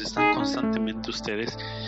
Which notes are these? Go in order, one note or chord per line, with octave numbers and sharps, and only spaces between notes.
D#4 G#4
D#4
C#4
A3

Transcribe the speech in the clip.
Están constantemente ustedes